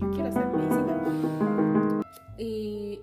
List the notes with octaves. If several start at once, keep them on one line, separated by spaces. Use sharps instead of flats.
G3
E4
B3
D#3
B3
E4
D#3
D#3
G#3
D#3
G#3